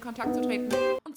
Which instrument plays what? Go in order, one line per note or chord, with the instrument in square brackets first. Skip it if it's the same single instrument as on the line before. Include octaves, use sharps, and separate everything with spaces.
[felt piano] B3 D#4
[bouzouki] G4 C5